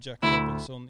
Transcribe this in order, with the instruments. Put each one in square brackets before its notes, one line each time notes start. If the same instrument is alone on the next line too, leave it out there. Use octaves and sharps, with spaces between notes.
[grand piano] D2 [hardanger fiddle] E4